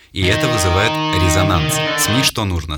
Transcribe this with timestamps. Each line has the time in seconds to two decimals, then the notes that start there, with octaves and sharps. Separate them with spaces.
0.23 D#3
1.54 D#3
1.70 D#3
1.87 D3
2.03 D#3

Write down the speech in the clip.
И это вызывает резонанс. СМИ что нужно?